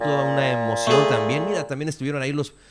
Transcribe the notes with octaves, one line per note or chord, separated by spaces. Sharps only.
A#2
A3 G#4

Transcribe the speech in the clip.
Toda una emoción también. Mira, también estuvieron ahí los